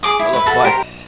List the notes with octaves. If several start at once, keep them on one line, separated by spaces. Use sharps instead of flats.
G#4 D6 D#6
E4
B4 E5
F#4 A4 F#5 B5
G4 A#4 C5